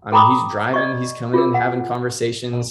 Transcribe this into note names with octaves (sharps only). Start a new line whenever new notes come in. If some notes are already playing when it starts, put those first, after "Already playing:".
A4 G5 A#5 B5 D6 D#6
D5 D#5 C#6
F4 G#4 A#4
F#5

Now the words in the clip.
I mean, he's driving, he's coming and having conversations.